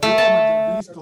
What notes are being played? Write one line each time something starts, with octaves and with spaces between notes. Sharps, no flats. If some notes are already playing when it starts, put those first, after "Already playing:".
A3
A5